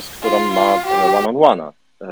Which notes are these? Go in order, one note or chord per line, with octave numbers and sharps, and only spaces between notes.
F4
F4
G4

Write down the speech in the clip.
z którą ma one-on-one.